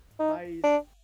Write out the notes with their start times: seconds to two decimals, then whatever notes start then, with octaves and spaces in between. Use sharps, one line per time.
0.19 D#4
0.63 D4